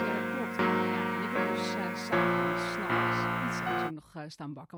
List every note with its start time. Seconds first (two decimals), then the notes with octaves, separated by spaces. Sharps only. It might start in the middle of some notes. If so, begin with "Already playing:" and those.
Already playing: G#2 F#3 A#3 A#4 C5
0.59 G#2 F#3 A#3
1.35 G#2 F#3 A#3 C#5
2.12 A#1 A#2 F3 C#5
2.89 A#1 A#2 F3
3.67 A#2 F3 F#5